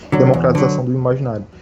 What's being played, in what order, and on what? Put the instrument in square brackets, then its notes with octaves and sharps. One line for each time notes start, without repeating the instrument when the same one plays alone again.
[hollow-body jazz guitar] D3 F#3
E2
D3 F#3